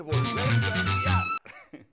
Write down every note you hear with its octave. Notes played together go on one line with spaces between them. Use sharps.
B2 D6
A#2
G2
B2
A#2 F#6
G2
F#2
G2 E6
F#2